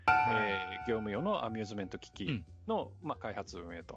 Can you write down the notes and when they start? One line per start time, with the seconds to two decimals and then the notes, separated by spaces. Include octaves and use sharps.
0.08 F#5 A5 F6 D7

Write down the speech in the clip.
はい。えー業務用のアミューズメント機器の、まあ、開発運営と。